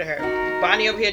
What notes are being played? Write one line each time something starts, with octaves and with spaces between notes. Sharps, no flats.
D#4 F#4 A#4